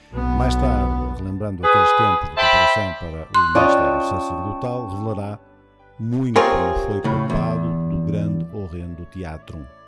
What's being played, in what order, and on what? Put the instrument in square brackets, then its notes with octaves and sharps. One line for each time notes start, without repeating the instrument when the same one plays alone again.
[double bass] B1 B3
[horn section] G#4 B4
C5 E5 G5 A5 B5
[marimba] C6 [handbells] F#6
[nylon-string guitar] C#4 F4 [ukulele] D5 D#5 [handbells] G5 A5 C#6
[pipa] C4 F4 G#4 [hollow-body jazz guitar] G4 A#4 C#5
[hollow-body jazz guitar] A2 C#3
E2